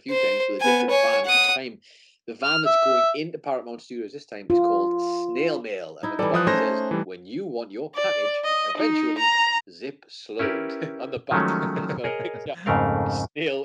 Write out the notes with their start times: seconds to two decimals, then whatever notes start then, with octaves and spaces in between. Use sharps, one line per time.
0.10 C5
0.61 B3 G#5
0.90 C#5 G#5
1.25 F#5 D#6
2.44 F6
2.66 E5
4.50 F4
6.03 D#4 E4
6.19 E3 G3 A4 D5
6.34 F3 D#6 F#6
6.47 A3 C#4 D#4 G#4 C5 A#6
6.91 E3 G3
7.95 D5
8.45 D#5
8.78 D#4
9.19 A#5
10.39 C#4 E4 G4 A#4 B4
11.31 D#3 F3 F#3 G#3 A3 C#4
12.04 G#4 A#4 C#5 D#5
12.66 F2 G#2 C#3 A3 A#4 F5